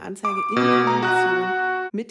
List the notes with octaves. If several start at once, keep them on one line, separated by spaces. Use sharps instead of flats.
D6
B2
A#5
F#4 F#6